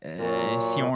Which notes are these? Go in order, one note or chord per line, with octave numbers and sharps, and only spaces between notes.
A#2 F#3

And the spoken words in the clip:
euh, si on